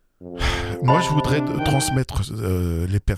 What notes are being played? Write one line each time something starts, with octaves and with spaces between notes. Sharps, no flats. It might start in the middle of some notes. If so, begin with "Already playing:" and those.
F2
C3 C5 D#5 A5 B5
D4
D#3 G5